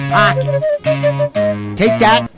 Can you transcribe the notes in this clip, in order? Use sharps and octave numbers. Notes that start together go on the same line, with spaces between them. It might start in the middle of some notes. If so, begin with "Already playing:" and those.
Already playing: C#3
F5
E5
F5
C5
D5
C#5
D#5
D5
C#3 D#5
D5
D5
G#2 D#5
A#2 E5
D#5